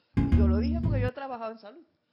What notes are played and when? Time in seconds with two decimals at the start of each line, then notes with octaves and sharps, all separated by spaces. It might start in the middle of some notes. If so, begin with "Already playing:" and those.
0.17 C#4
0.32 D#2
0.83 G#1 F#3